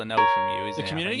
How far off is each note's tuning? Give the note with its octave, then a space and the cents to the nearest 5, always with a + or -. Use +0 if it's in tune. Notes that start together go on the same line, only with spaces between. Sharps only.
A#4 +0 C#5 +5